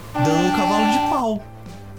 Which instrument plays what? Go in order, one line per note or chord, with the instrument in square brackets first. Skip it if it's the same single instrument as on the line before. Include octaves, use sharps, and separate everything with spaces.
[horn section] D4 [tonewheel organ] G5